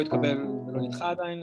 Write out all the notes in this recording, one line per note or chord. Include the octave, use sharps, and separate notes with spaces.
D#4
B2 E4
G#3
B2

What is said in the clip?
התקבל ולא נדחה עדיין,